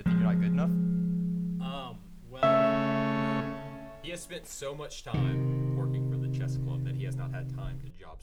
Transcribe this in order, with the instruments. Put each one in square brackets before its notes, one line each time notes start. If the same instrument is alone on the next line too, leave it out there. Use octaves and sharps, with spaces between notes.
[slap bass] F3 G#3
[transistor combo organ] C#3 A3 C#4 [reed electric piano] E5
[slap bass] C3 D#3